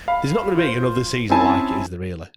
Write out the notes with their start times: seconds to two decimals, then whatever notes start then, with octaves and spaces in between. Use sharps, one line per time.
0.08 F5 B5
0.55 F4 C5
1.30 C4 C#4 D#4 E4 G#5 A5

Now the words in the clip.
There's not going to be another season like it, is there really?